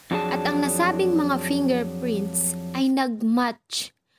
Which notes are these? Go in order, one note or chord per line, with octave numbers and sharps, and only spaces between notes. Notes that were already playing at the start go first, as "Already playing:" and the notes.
F2 F#3 D4 E4 G#4 A5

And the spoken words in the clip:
At ang nasabing mga fingerprints ay nag-match.